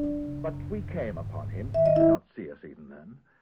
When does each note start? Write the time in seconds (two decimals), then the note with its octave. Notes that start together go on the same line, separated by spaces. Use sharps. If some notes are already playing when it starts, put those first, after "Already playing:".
Already playing: F#3 D4 D5
0.24 C#3
0.54 F#2
0.84 D#3
1.14 G#2
1.44 G#2
1.74 D#3 E5
1.86 D#5
1.96 E4 E5